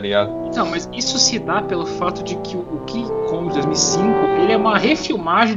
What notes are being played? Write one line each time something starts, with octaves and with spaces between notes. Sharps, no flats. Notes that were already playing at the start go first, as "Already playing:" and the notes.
B1 B2 F#3 E4
E2 C3 E3 G3 C4
G4
A1 A2 E3 G3
C2 C3 E3
A4
F#1 E2 D3 F#3 G4
G4
A1 A2 F#3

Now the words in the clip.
ligado? Então, mas isso se dá pelo fato de que o King Kong de 2005 ele é uma refilmagem